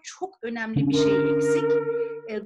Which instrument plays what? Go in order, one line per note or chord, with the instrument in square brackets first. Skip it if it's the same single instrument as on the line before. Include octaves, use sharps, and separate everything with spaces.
[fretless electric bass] D3 C#4 D4
[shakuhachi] A#4